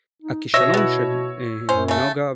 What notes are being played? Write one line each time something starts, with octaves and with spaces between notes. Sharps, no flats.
D#4
B2 C#5 D#5 E5 E6 A#6
B3 E4
F#2 C#4 C5
C#3 A3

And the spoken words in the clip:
הכישלון של אה, נוגה